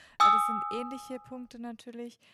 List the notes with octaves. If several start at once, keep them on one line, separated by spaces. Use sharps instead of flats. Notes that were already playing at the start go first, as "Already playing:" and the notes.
G#5 D#6 E6